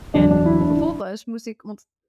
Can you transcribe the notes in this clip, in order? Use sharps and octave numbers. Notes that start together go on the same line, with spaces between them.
E2 D3 F#3 D4
D4
E4
D4
E4